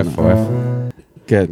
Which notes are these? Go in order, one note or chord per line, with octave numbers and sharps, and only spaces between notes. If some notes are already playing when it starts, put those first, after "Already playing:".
A2
B2